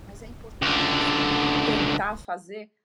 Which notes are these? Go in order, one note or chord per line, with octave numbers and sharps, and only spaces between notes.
C#2 D3